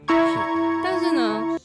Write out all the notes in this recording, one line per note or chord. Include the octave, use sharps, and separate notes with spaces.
E4 A#5 C#6 G#6